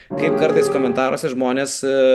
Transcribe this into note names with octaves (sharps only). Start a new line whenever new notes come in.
D3 F#3 A#3 C#4 F4
G#4
G4
G#4
G4